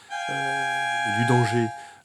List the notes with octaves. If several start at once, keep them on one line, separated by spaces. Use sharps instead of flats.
F5 G5 G#5